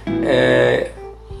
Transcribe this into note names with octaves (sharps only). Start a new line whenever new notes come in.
A2 E3 B3 E4 F#4